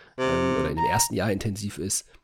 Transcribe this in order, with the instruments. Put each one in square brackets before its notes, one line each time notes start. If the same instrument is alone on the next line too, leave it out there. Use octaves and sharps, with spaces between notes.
[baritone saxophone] C3
[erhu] A#5